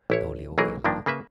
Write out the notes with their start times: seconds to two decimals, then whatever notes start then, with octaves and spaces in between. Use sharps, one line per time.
0.10 A1 E4 C#5
0.58 B1 E3 F#3 A#3 G#4 A#4
0.84 G2 D#3 F3 A#3 D4
1.06 C#3 A#3 B4 E5